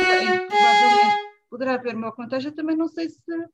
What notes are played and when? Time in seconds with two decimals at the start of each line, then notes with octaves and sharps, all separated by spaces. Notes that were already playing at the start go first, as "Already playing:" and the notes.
Already playing: F#4
0.52 G#4